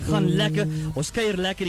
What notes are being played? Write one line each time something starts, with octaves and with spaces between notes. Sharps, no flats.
D#3